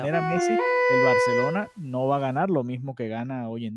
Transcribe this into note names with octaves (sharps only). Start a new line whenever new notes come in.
F#4
F4
B4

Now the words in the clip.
tener a Messi, el Barcelona no va a ganar lo mismo que gana hoy en